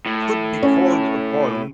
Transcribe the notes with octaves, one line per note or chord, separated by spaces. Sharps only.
A2
C#4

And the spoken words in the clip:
could be called upon